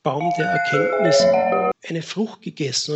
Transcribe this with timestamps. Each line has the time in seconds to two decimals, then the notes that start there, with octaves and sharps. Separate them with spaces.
0.21 F5
0.40 F#6
0.56 C7
0.74 G#4
0.93 E5
1.05 C#5
1.20 F#3
1.34 F#5
1.52 G4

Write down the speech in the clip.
Baum der Erkenntnis eine Frucht gegessen.